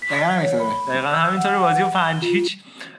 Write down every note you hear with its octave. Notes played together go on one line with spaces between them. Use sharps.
B6
C#5
B5
E6
F#5
F#5
G7
F4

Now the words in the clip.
دقیقا همینطوره. دقیقا همینطوره بازی رو پنج هیچ